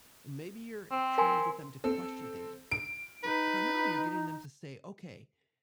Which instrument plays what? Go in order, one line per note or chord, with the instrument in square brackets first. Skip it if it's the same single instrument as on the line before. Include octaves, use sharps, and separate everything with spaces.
[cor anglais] C4
[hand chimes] A#4 G#5 C6
[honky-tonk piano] C4 A4
D7
[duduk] D#4 [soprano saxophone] B4